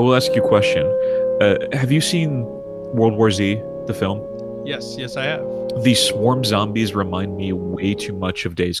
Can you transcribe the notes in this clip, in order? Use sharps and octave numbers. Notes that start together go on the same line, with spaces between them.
F2 D#3 G3 C5
A#2 G3
D#2 C#3 F3 G#3 C#5
G#2 F3 G#3
D#2 C#3 F3
A#2 G#3
A#2 G3 C5
G2 D#3 G#3
D#2 D#3 G3 G#4
D#2 D#3 G#3